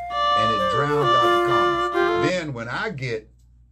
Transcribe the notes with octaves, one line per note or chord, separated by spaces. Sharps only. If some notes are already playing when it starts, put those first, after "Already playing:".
Already playing: F5
D5
C5
A4
A4
F4 D5
F4
D5
F4 G4
A4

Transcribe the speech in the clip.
And it drowns out the calmness. No. Then when I get